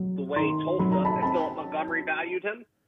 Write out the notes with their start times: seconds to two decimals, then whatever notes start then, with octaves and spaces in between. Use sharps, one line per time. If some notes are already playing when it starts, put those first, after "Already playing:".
Already playing: F#3
0.36 D#3 A#5 C6
0.79 F#3 B5
0.92 A#5
1.05 A5 B5
1.22 C4 A5 B5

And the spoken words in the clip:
the way Tulsa and Philip Montgomery valued him.